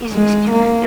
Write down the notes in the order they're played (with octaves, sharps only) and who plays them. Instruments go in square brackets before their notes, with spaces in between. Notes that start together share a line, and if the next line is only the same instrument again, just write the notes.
[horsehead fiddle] G#3
A#3